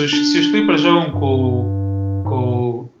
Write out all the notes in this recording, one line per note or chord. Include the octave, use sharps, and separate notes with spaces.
D4
G2
G#2